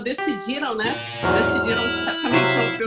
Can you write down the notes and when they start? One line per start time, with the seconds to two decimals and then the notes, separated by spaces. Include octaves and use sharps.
0.18 G4
0.85 F4 D5
1.23 E2 G#2 F#3 F6
1.70 E4
2.31 C3 F#3 F#4 E5 F5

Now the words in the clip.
decidiram, né? Decidiram, certamente não foi